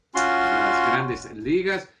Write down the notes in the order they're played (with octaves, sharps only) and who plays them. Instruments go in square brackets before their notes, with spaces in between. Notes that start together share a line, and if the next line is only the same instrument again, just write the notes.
[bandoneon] C#4 F4 F#4 C6